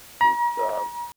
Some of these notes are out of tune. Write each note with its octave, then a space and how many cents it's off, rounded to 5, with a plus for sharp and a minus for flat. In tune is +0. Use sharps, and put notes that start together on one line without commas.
A#5 +40